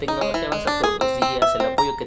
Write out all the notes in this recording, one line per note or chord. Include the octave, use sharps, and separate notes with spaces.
D#4
G#3
E3
G#3
D4
G#4
C4
C4
E5
C4
A#5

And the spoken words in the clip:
tecnología avanza todos los días, el apoyo que